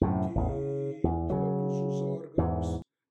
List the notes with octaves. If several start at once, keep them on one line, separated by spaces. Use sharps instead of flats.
F#2 A2 C3
A1 E2
C#3
E2
C#3 F#3
E2 G#2 E3